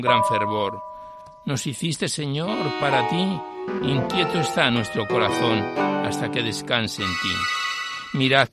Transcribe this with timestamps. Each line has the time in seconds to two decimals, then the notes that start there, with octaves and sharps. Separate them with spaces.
0.06 D5 D#5 B5 D6
2.46 D#4 F#4
2.91 A4 G#5 A#5
3.51 F#4
3.68 G3 G#3 B3
3.81 D#2 A#2 B3
3.96 F3 A3
4.11 A4 A#4 G5 E6
4.35 G5
4.76 D#5
5.10 B2 F#3
5.29 E2 D#5 F#5 G5
5.76 D3 G3 C4 F#5
6.99 C#6 D#6 E6 F#6 B6 C#7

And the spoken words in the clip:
gran fervor, nos hiciste, Señor, para ti. Inquieto está nuestro corazón hasta que descanse en ti. Mirad